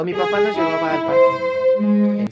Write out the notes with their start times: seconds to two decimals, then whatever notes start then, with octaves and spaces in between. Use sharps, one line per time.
0.15 G#4
0.57 E4
1.09 C5
1.77 G#3